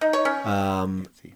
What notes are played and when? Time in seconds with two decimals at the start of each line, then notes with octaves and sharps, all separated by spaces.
0.01 D#4
0.13 C#5
0.25 C#4